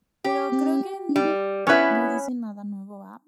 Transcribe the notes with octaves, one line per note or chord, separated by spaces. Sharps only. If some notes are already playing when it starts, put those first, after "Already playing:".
G4
G3
B3 C#4 E4 B4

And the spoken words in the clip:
pero creo Y- que no dice nada nuevo, ¿va?